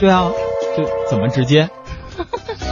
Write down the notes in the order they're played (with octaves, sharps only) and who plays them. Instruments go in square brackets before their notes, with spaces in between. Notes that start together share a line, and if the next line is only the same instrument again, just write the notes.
[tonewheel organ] A#4 C#5 E5 F5 A5 C6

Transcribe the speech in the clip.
对啊，就怎么直接？